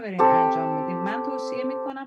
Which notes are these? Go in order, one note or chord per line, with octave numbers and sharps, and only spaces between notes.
C4 G4 A4